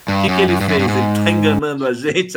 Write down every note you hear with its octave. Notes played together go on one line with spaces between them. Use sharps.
G2
F#2
F#2
G2
F#2
G2
G#2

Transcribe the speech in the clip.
O que, que ele fez? Ele está enganando a gente?